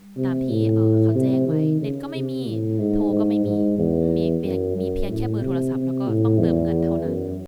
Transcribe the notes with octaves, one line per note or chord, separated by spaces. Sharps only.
C3
A2
C3
D#3
C#3
C3
A2
G#2
G#2
G#2
E2
F#2
F#2
A2
C3
C3
A2
E2
F#2